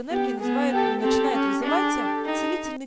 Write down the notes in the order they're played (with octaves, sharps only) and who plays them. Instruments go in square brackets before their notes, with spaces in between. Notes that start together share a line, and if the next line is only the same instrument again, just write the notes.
[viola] B3 [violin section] G4
[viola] B3 [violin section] G#4
[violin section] G4 A4
[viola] C4 [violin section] G4 A4
[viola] C#4
[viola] D4 [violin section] G#4
[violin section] G4 A4
[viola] D#4